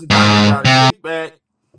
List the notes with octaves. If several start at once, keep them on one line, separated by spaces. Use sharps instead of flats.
G#2
C3